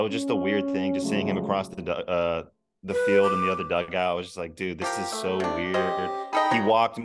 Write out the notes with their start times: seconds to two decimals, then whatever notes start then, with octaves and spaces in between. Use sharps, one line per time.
0.11 C#4
1.02 C#3 F3 F#3 G#3 A3
2.92 B4
3.23 D6
4.82 F3 G4 A#4
5.12 A3 E5
5.40 C3 D4
5.74 C#4 G4 C5 D#5
6.33 D#4 G#4 A4 D#5 G5 B5
6.51 F#3 A#5